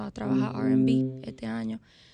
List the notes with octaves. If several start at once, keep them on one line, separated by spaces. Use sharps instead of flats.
C3
C3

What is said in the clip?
a trabajar RB este año